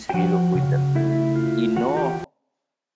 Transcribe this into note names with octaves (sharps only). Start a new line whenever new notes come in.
G5
F3 F#4 F#5
C#3
A3 E4 E5
F4
E3 F#4 F#5
G4 G5